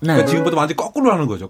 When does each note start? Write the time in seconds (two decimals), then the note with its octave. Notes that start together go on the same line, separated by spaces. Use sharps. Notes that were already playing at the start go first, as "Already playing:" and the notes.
0.14 C#4 C#5
0.26 G#4
0.36 B4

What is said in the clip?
네. 그러니까 지금보다 완전 히 거꾸로 하는 거죠.